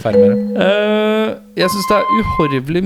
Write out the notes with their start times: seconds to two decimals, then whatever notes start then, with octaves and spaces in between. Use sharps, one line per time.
0.10 G#3 B4
1.62 C6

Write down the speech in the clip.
ferdig med det. Uh, jeg syns det er uhorvelig